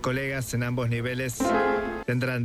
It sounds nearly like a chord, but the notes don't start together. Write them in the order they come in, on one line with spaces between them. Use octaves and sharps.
C4 F4 A3 G#4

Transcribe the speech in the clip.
colegas en ambos niveles tendrán